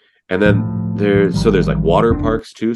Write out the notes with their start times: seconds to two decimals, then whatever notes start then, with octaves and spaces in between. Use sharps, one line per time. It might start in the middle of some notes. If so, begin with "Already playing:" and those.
0.46 A2 F3
1.16 F3
1.34 A1 D#3 F3 G3
2.11 E1 C4 D4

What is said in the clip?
and then there's so there's like water parks too.